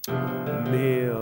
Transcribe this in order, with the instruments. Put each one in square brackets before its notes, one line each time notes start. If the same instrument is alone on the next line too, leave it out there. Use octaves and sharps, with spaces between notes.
[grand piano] A2 F3 B3 D4 G#4 [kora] C3
[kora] C3
D3
C3